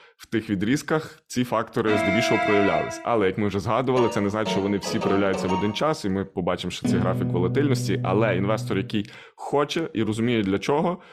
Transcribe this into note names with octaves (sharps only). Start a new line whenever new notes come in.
E4 F5
D4 B4 D5 G#5 A#5
F#3 A3 A4 A#4
E2 G#2 G#5 B5
F#3 G3 A#3 B3 D4 G4
D3 F#3 C4 D4
D#4 G5 A#5 C#6
B2 G3 G#3 B3